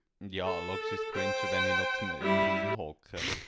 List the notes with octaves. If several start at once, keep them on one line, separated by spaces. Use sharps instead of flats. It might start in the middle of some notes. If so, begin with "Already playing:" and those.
A4
C5 G5
G3 E4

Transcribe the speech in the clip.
Ja, logisch ist es cringer, wenn ich noch im Raum hocke.